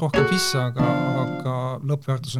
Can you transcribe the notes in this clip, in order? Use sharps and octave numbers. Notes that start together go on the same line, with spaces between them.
C#4 F#4 G#4 A4
C#3 E3 F3 B3 D4 F5